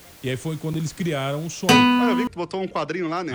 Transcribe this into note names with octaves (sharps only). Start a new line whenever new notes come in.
B3